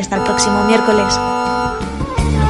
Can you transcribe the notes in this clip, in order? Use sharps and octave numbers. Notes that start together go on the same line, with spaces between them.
B3 A4 E6 F6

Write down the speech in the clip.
hasta el próximo miércoles.